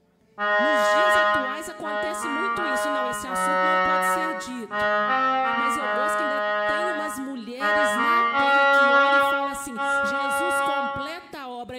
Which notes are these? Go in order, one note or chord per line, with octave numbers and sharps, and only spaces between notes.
G#3
G#3
A#3
G#3
F#3
G#3
C4
A#3
G#3
G#3
A#3
C#4
C#4
C#4